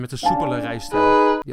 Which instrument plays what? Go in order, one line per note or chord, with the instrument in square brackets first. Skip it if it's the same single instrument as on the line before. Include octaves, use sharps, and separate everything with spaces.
[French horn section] C#3 C#4 D4 [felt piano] F5 G#5 A5
[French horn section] D#4 [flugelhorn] G#4 [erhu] B4